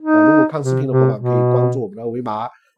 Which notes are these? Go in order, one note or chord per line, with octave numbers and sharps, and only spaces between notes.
D#4
C3
C3
B2